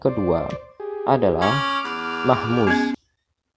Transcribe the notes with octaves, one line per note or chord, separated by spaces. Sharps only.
C5 D5
G4 G#4
C#4 D6 F6
E2
G#3 B3 C#4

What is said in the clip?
kedua adalah mahmuz.